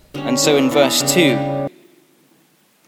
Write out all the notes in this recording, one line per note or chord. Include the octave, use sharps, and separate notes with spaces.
D3 G3 C#4
E3 B3 D4 A4
E3 B3 D4 A4
C#3 G3 D4 G4
C#3 G3 D4 G4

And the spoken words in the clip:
And so in verse 2,